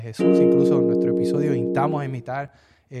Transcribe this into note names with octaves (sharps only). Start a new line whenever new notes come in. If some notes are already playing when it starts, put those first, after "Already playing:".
F#3 C#4 F4 G#4 A#4 D#5